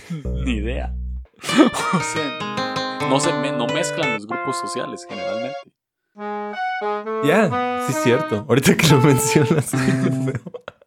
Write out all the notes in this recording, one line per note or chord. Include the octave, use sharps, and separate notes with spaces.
B1
D5
A#4
D#4
D#5
G#3
C4
C4
D3
D4
B4
A4
F4 C5
C#5 F5
G#3
F#5
G#3
A3
B3
D#4
A4
C3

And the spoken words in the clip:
Ni idea. o sea, no, se no mezclan los grupos sociales generalmente. Ya, sí es cierto. Ahorita que lo mencionas.